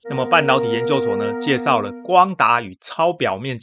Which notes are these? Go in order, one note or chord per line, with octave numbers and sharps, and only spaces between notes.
A#3 B3 A#4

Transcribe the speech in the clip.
那么半导体研究所呢，介绍了光达与超表面。